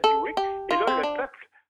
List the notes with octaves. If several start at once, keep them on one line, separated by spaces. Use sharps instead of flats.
A4
G4
F4
C4
D4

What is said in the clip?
Buick. Et là, le peuple